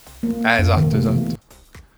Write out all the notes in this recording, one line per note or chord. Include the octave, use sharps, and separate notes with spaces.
A#3
F#2
B2 D#3 A#3
C3 A3
E3